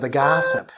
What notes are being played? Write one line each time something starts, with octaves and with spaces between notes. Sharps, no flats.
C5